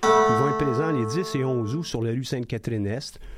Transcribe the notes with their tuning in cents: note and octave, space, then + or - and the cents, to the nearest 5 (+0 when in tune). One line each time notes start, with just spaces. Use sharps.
A3 -5 F#5 +0 B5 -25